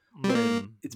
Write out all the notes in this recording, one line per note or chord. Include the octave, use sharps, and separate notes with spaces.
G3
C4
A#3